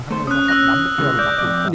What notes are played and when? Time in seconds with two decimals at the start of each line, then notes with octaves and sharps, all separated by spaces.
0.11 A3 A4 C5
0.27 C#4 D#6 F#6
0.48 E6 F#6 A#6
0.98 C#3 E3 G#3
1.19 D5 G6
1.38 F2 D5